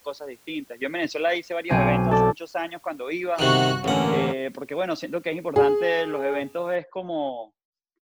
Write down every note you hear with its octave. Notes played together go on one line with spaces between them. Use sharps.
B1 C4 G#5 D7 D#7
A4 D5
G1 C3 D#3 F#4 F#6
A1 D3 A#3 C#4 F#5
G#4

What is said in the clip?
cosas distintas. Yo en Venezuela hice varios eventos hace muchos años cuando iba, eh, porque bueno, siento que es importante, los eventos es como,